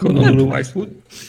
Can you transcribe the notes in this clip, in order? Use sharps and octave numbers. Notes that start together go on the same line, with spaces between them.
F#3
B2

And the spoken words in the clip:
Honolulu Icewood.